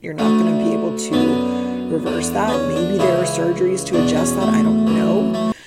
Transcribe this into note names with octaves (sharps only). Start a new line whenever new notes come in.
D2 D3 A3
F#2 D3 B3
E2 D3
B3
C#4
D4
C#2 C#3 E3 E4
E2 B2 D4
C#4
A3
F#2 E3
A3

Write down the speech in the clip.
You're not going to be able to reverse that. Maybe there are surgeries to adjust that. I don't know.